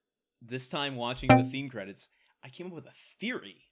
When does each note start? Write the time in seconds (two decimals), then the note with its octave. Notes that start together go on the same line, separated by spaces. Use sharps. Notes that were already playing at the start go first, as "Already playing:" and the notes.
1.30 B2 C4 D7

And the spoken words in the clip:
This time, watching the theme credits, I came up with a theory.